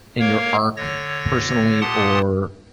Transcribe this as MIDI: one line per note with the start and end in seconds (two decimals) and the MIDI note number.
0.20 0.56 58
0.20 0.56 70
0.20 0.56 73
0.20 0.56 77
0.77 1.80 50
0.77 1.80 73
0.77 1.80 94
1.81 2.19 46
1.81 2.19 67
1.81 2.19 78
1.81 2.19 81
1.81 2.19 84
1.81 2.19 87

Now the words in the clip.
in your arc, personally or